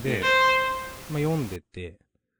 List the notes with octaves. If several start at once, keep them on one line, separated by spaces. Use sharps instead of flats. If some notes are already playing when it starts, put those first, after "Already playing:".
C5